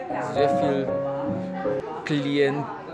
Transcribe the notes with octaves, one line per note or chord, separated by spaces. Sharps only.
C#3 D#5 F#5
C#5 F5
F#3 C4
C5 D#5
C#3 A#4 C#5
F#3 C4
C#3 G#4 C5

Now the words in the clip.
sehr viel Klient,